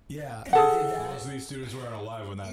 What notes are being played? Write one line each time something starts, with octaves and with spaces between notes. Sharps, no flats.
G#4 A4 F#5